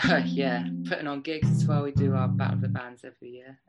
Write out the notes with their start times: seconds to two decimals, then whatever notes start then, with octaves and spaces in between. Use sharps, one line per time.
0.04 F3 B3 C4
1.42 B2 D#3 E3 G3
1.95 A2 C#3 F#3